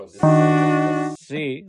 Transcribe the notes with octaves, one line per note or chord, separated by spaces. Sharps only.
D#3 D4 F#4